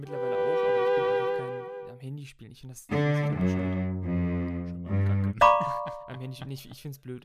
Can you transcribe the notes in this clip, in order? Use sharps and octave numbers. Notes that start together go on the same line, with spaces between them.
G4 B4
D3
F#2
F2
G2
D5 F5 A#5 B5 C#6 D6